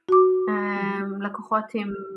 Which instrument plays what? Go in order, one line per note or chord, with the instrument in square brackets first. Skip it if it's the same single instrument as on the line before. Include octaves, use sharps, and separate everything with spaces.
[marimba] F#4 D6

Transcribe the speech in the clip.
אה, לקוחות עם,